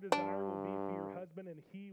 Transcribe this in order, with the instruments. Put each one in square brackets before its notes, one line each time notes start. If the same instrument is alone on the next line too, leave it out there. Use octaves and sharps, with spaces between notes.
[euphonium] G2 [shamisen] D4